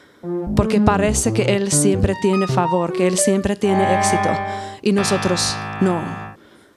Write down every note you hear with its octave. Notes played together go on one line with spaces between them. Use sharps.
F3
G#1
A3
G#3
F#2
C2
A2
B2
D3
G2
A#5
D#6
C3
A#5
F#4
D5
G2 G3 G#3
G#1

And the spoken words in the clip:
porque parece que él siempre tiene favor, que él siempre tiene éxito, y nosotros no.